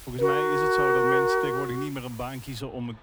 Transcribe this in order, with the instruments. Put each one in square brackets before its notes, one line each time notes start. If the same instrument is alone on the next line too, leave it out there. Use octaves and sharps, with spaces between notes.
[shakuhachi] F#4 [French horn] A#4